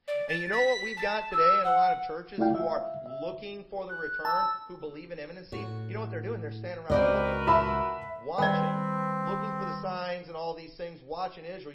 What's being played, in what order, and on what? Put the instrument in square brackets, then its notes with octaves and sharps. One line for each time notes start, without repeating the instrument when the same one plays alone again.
[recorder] D5
A6
B6
A5
E6
F#5
[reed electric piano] A3 E4 F4 D5 F5 G5
E5 F5
E5
[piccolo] F#6
[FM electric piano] A5 [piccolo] E6
[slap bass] A2 [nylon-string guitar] F#4
[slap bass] C#2 [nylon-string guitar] C4 D5 D#5 [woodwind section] F#4 A#4 B4
[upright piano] E5 B5 [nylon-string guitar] A5
[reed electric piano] D#3 G3 [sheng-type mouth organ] C4 [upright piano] B4 [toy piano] D5 G5